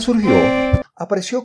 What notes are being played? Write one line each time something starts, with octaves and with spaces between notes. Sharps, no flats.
C4 D5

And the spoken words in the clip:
surgió, apareció